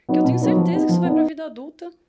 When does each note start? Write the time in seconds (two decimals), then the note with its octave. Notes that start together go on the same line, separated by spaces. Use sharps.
0.09 F#3 B3 D#4
0.24 B2
0.41 F#3 B3 D#4
0.57 F3
0.73 B3 D#4
0.89 F3
1.04 B3 D#4